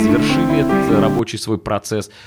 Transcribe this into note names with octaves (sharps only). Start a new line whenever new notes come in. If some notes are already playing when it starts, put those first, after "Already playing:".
Already playing: A3 E4
D3
C4
E4
G3 G4
D3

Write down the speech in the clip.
завершили этот рабочий свой процесс,